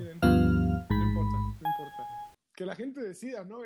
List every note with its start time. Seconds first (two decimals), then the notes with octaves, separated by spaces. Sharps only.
0.22 D2 G2 F3 B3 F5 F6
0.90 A1 G#2 B5
1.65 G#5